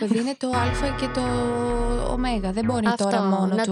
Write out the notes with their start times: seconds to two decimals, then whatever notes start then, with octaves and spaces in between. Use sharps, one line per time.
0.53 F#2 B2
0.72 E1
1.26 G#2
1.69 D1
2.63 G#2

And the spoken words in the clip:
το παιδί είναι το Α και το Ω. Δεν μπορεί Αυτό, τώρα μόνο να του.